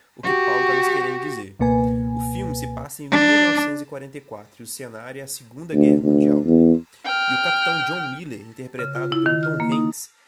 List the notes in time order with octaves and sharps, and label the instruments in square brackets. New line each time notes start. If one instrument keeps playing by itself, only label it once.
[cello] F#4 G4
[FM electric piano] C#2 B2 A#3 B4 G#5
[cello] D4
[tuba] D2
D2
E2
[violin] G5 F6
[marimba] C#3
F4
E4
D#3
F6
A#3
D#4